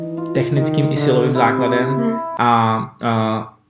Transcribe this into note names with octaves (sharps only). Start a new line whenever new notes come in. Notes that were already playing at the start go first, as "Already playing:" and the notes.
Already playing: E3 D#4
F4
D#3 D#4
D3
C3 E4
E4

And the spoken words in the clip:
technickým i silovým základem hm. a, a